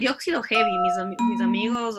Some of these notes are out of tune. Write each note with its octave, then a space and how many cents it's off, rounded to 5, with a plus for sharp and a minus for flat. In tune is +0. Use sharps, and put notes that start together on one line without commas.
F5 +10 E6 +0
A#3 +10 B5 -45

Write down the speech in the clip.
dióxido heavy, mis, mis amigos,